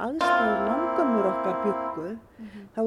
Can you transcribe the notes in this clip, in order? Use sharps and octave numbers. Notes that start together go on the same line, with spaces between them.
A#3 C4 E4 F4